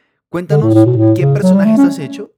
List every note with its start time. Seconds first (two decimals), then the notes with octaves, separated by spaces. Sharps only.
0.50 D3
0.62 A2
0.74 A2
0.86 B2
0.96 A2
1.19 C#3
1.42 F#3
1.54 G3
1.65 A3
1.77 C#4